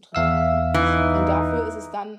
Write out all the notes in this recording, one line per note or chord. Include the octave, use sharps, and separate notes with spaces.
E2 E5 F5 E6
E3 D#4